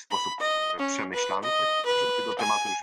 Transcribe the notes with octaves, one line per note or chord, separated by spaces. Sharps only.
B5
D#5
C#4
B4
D#5
B4
G#5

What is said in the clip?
sposób przemyślany, tak żeby do tego tematu już